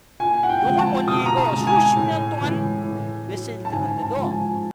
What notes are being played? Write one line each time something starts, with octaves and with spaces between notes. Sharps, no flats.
A#2 G#5
F#5
G5
F3 G#3
A5
B2 D#6
A#5
A5
G#3
G#5
A2
E3 G#3
A2
F#3
A5
G#2 G#5
A5
F3 G#3
G#5